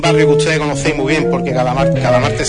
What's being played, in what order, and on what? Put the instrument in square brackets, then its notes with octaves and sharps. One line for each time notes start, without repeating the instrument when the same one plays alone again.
[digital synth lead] D#3 [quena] A4
[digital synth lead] C#3
D3
D#3
E3
[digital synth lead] F3 [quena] A#4
[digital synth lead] D#3
[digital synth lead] E3 [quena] C#5
[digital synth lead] C3
[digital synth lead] B2 [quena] D#5
[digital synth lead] A2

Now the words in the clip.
barrio que ustedes conocéis muy bien, porque cada, cada martes